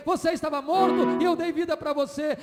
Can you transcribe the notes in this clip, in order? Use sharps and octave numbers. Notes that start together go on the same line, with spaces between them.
E3 B3 F#4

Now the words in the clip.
Você estava morto e eu dei vida para você.